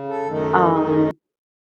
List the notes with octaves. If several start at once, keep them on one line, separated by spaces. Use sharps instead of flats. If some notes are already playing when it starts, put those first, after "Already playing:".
Already playing: C#3
A4
F#2 D#3 A3 D#4
F#2 D#3 A3 D#4 G#4
G#4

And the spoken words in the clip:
um,